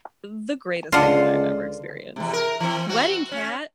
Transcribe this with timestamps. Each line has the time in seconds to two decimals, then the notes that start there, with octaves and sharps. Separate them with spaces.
0.92 C#2 D3 F4
2.16 E2 C3
2.33 A#4
2.60 E3 C4
2.89 C4 F#4
3.32 C#4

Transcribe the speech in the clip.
the greatest thing that I've ever experienced. Wedding cat.